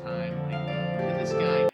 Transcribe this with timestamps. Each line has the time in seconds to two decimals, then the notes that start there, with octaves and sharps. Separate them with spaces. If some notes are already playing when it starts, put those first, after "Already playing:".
Already playing: F2 D3
0.10 F3
0.31 D3
0.52 F3 F5
0.68 D5
0.73 F3
0.94 A2
0.99 G4
1.14 A2 G4
1.30 F3 A4
1.46 C5